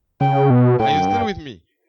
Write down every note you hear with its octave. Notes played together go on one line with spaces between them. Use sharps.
C#3 G5
B2
A2 G5
F#2
G2